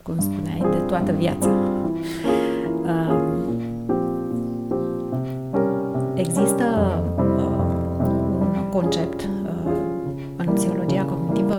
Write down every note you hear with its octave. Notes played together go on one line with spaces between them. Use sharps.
G2
G3 C4 F4 G#4
G2
G3 C4 F4 G#4
E3
A#3 C#4 F4 G#4
E3
A#3 C#4 F4 G#4
A#2
F3 C4 G4
A#2
F3 C4 G4
C3
G3 C#4 G4 A#4
C3
G3 C#4 G4 A#4
F2
C3 G3 C4 E4
F2
C3 G3 C4 E4
G3
C#4 F4 G#4
G3
C#4 F4 G#4
C#3
E3 G3 A#3
C#3
E3 G3 A#3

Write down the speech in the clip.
cum spuneai, de toată viața. Um, există um, un concept uh, în psihologia cognitivă